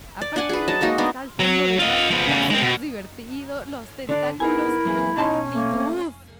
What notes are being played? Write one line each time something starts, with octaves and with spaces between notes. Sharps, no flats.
D5
D4 D5 F#5 G#5
G#4 B4
F#3 D#5 A5
G#3 A#3 D#4 F#4
B3 D4 D#4 D5
F#3
F4 D#5
F3 B3
E2 C#3
G#3 C4
B2
D3 D4 D5
B3 D#4 E4 G#4 A#4 G#5
F#2 E3 A#3 G#4
B2 C#4 D#4 A5 C6
A3 A#3